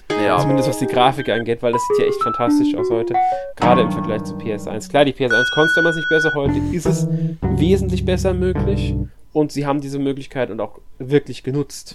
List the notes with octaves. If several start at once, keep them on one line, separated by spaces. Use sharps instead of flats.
D#4 G#4
C#3
C5
G4
G6
B5
G#4
G4
E6
D4
F#4
F4
F#5
C#5
G2 D#3 F#3
F#6
F1 D4
D#3 E3
C#2 G2 F#3
B1 G2 D3